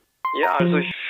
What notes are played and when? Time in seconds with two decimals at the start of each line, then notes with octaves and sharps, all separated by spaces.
0.25 C6
0.43 A#5
0.60 F3